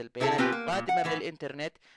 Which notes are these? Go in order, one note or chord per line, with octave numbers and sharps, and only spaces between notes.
C3 E4 G#4 A4 A5
B2 C4 F4 G4 B4 G#5
A#3
A#2
F#5
A2 E3 B4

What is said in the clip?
البيانات القادمة من الإنترنت